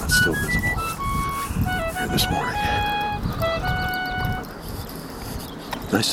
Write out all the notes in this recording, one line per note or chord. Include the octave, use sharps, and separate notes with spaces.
F#6
G#6
B6
B6
E6
C#6
F#5
E5
F#5
F#5
F#5
G#5
B5
G#5
E5
F#5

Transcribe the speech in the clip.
that's still visible here this morning. Nice